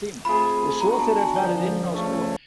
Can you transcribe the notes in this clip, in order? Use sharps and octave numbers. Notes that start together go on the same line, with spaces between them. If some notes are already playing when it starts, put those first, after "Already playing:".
A3 C4 F4 G#4 B5
B3 D4 F#4 A#5
A5
G#5
F#2 D3 F3 D5
C#3 F3 A3 C#4